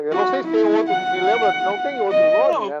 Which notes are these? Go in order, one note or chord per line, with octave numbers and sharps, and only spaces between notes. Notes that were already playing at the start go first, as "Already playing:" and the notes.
F#4
E4
F#5
D#5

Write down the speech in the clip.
Eu não sei se tem outro, me lembra, não tem outro nome, não, né?